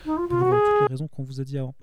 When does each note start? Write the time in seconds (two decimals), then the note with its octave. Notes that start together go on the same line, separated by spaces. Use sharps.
0.05 D#4
0.17 F4
0.28 F4
0.41 F#4
0.51 G#4